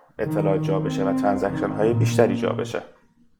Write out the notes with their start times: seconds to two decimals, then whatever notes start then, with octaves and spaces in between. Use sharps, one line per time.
0.21 D#3
0.79 C4
1.46 D#3
1.92 A#2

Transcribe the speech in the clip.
اطلاعات جا بشه و transaction های بیشتری جا بشه.